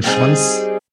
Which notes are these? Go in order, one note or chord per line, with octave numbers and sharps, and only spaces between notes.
G3 C4 D#4 G#4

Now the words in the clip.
Schwanz